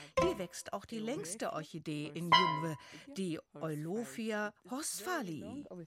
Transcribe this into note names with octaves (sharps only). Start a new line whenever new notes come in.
E4 C5
B5 C6